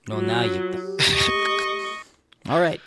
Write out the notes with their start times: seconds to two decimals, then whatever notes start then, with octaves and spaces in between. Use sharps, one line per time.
0.12 F#3 F4
0.84 G4
1.13 D#5 C#6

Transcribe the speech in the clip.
No, now you've done. All right.